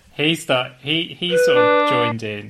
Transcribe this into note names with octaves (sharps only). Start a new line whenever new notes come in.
B4
D4